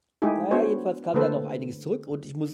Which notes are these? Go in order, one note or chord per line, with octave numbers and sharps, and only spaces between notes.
G#3 A3 D#4 E4 G4 G#4
B3 D4 F#4 C5 C#5
D3 A3 A#3 A4 B4 C5